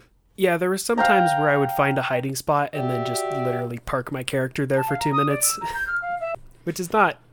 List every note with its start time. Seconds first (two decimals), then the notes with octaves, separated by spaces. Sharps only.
0.97 F5 G5 A#5
2.75 F#4 G4 D5 E5
4.77 A5
4.88 F5
5.00 A#5
5.12 D#6
5.28 D5
5.43 E6
5.61 A#5
5.74 G6
5.87 F6
6.02 F5
6.20 E5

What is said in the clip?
yeah, there were some times where I would find a hiding spot and then just literally park my character there for two minutes, which is not